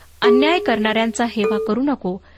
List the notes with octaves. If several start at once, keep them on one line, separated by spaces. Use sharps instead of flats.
G#4
A4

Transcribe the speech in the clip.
अन्याय करणाऱ्यांचा हेवा करू नको